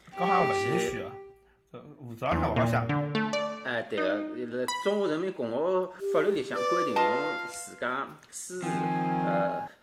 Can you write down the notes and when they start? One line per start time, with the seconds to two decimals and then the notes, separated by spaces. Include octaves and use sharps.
0.15 G4
2.32 E2
2.56 A#2
2.89 D3
3.15 A3
3.33 D5
3.98 D#4
4.68 B5
6.00 G4
6.55 B4 D5
6.96 F4 D#5 F5 A5
8.63 D#3 F3 C4 G#5